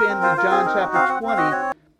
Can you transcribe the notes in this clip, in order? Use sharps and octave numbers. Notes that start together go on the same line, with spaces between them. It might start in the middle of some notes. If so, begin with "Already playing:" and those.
Already playing: A#4
C4
F4 C5
F4 A#4
C4 G#4
D#4 A#4
F#4
C4 F5
C4 F#5
C4
F5
F#4 D#5
C4 C#5